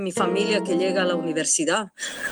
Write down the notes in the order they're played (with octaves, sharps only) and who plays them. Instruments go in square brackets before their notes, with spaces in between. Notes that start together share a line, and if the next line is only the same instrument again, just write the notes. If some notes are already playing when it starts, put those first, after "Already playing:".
[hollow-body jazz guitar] F#3 G#3 A#3 [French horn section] E4 A4 A#4
[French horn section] C4 D#4 C5